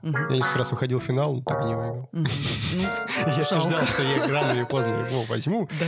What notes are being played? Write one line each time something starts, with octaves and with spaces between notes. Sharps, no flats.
A#3 C#4 G#4
C#3 F#3 B3
E4
D#2 C#3
F#2 D3 F#3 A3 A#4 F5
F#4 G#4 A4 D5
F3 C4 D4 E4 B4
A#3 A4 A5
D3 F#5 G#5 A#5
F4 A#4 C5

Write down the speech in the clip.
Мгм. Я несколько раз выходил в финал, но так и не выиграл. Ну, Я все ждал, что я рано или поздно его возьму.